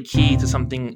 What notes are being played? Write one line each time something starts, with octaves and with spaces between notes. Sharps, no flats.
D2 A2 C3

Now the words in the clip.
key to something,